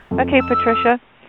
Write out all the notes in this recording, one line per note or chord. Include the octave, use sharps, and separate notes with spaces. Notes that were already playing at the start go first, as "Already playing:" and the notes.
F2
E6